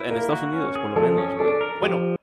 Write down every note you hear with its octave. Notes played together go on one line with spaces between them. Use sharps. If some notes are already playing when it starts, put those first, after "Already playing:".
Already playing: E4
A#3 A#4
F#4
C#4
G#4
F3 A4
C#4
D4 A4
A#4
F3 G4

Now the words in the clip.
est- en Estados Unidos, por lo menos, güey. Bueno,